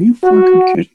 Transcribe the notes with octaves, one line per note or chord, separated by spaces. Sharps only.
F#4